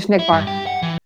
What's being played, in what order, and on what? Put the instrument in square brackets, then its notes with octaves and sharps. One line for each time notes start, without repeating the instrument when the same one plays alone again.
[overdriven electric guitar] E4
G2
G4
F#5
E3